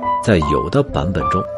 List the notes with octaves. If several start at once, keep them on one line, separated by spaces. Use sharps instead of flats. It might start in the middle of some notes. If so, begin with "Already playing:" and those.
B5
C6
D6